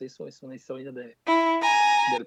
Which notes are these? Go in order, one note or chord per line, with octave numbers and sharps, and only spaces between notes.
E4
G#5 A#5